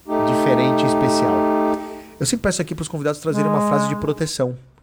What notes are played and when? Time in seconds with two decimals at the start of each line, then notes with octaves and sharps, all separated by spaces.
0.08 A3 D#4 G4
3.30 G#3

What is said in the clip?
diferente e especial. Eu sempre peço aqui pros convidados trazerem uma frase de proteção